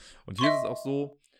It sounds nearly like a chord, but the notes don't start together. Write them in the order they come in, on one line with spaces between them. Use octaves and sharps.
C#6 C6 E5 D#5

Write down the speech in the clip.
Und hier ist es auch so,